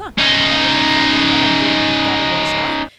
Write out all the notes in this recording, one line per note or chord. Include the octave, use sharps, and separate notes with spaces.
C#4 D#4